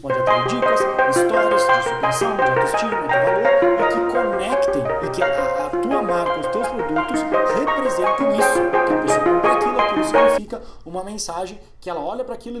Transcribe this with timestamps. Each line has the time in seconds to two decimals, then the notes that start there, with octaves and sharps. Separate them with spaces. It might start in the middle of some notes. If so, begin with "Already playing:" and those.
0.10 C5
0.27 D#5 G#5 C6
0.46 G4
0.62 C5 D#5
0.80 G4
0.99 C5 G5
1.16 F4
1.33 C5 F5
1.51 C5
1.69 G5 C6
1.86 A#4
2.03 D#5 G#5 C6
2.21 G4
2.39 C5 G5
2.57 A#4
2.74 D#5 G#5
2.92 A#4
3.09 C#5 G5 A#5
3.27 A#4
3.45 C#5 F5 A#5
3.62 F4
3.79 A#4 D#5 A#5
3.97 F4
4.15 C5 F5
4.33 G4
4.50 C#5 G#5 C6
4.68 G4
4.85 A#4 D#5
5.03 G4
5.20 C#5 F5 A#5
5.38 C5
5.57 F5 G#5
5.73 F4
5.91 G#4 D#5 G#5
6.09 C5
6.26 F5 C6
6.44 C5
6.61 F5 G#5
6.79 A#4
6.96 F5 C6
7.14 D#4
7.32 G4 C5 D#5
7.50 A#4
7.67 D#5 A#5 C#6
7.85 C5
8.02 D#5 G#5 C#6
8.20 C#4
8.38 G#4 C5 G5
8.55 F4
8.73 G#4 C5 G5
8.90 D#4
9.08 G#4 D#5
9.26 F4
9.44 G#4 D#5 G#5 C#6
9.62 G#4
9.79 D#5 G#5 C6
9.97 D#4
10.14 A#4 C#5 G#5 C#6